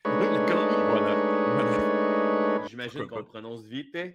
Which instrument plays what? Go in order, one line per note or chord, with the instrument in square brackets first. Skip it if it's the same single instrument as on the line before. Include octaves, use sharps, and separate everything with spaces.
[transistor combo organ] G#3 A3 D4 D#4 B4 C#5